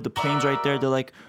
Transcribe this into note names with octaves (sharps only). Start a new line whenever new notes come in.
F#4 A#4 D5 E5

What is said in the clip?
The plane's right there. They're like,